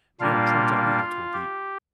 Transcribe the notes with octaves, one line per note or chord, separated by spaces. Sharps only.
A#2 G3 A#3 D4 F4 F5
F4 F5
G4